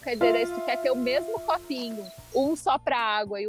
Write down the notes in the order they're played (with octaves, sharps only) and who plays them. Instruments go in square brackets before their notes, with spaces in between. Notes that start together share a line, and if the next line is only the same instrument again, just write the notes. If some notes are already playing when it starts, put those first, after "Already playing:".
[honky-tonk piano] F4 [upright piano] E5